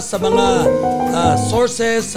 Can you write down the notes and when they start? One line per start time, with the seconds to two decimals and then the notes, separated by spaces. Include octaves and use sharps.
0.22 A4
0.32 B3 A#4
0.44 B4
0.49 A#4
0.55 D#3
0.66 C5
0.78 B3
0.83 F#5
1.00 B3 G5
1.23 G#2 F#5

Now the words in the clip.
sa mga uh, sources